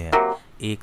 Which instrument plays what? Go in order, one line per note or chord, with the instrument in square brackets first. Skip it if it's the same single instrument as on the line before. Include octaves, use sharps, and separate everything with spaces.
[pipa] C3 F#3 A#3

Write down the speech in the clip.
हैं। एक